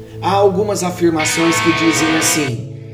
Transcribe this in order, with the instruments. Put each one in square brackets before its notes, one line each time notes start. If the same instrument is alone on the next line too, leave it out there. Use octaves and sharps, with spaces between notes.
[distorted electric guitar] B3 D#4
[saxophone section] A3
F3 A#3 G#4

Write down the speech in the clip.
há algumas afirmações que dizem assim: